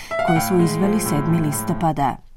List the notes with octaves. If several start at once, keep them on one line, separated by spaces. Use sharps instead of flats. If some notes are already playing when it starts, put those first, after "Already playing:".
E5
F5
F#5
A2 F5 G5
G#3
F3
A2
A2
A2